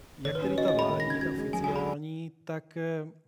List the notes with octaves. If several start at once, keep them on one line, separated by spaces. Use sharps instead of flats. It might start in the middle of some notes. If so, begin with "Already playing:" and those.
D#3 C#5
B4
C#4
F#4 D#5
D#5
G#3
B5
D#3
A#6
C#4
G#6
F#4 G#6
G#3
F#3 G#5
G#5
G#4
B5